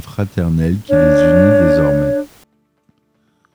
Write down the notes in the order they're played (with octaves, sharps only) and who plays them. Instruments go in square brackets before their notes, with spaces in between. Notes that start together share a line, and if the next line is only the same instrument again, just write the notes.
[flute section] D4 C#5